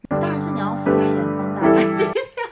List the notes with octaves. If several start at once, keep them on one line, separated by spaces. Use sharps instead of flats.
G2 D3 G3 D4
G2 D3 A3 G4 B4
E3 G3 E4 A4